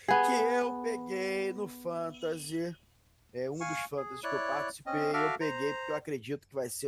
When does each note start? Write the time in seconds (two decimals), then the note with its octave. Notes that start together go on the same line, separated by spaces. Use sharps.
0.08 B3 G#4
3.61 F5 G#5 C#6
3.97 G#4
4.24 E4 C#5 D5 F#6
4.86 C4 C#4 D#5
5.13 F#4 A4 E5 F5 D6 F6
5.41 C5 A#5